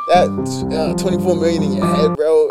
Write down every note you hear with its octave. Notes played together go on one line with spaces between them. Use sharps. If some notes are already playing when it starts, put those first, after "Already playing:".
Already playing: D6
G2
C3
C2
F3
G2
F3
G2
F3 D6